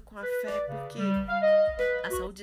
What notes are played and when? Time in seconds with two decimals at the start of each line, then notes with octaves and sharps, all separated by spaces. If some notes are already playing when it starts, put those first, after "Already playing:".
0.22 B4
0.46 D5
0.68 C#3
0.98 G3
1.29 F5
1.42 D#5
1.79 B4
2.11 F#4